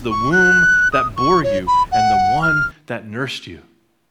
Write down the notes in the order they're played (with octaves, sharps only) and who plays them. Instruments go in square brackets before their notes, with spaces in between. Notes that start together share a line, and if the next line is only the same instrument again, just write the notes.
[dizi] C#6
F#6
D#6
C#6
C#5
B5
F#5
F6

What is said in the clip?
the womb that bore you and the one that nursed you.